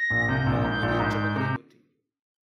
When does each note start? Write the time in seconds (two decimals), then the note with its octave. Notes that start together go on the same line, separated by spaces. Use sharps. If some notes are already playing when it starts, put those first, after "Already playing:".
Already playing: A#6
0.10 A#1 A#2
0.28 C2 C3 G6
0.46 A#1 A#2
0.64 G#2
0.82 A#1 A#2
1.00 G#2
1.36 C3